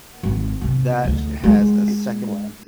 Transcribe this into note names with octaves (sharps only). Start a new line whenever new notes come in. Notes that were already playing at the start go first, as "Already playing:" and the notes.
G#1
C3
D2
G#3